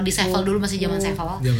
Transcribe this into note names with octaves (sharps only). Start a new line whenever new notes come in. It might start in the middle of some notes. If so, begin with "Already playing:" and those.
F#3
G3